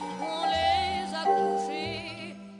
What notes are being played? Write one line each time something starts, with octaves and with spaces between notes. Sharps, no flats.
D4 F#4 A#4 C#5 G#5 A#5
F#5 G#5
F5 G5
F5 G5
D4 G4 A#4 C#5 F5 G5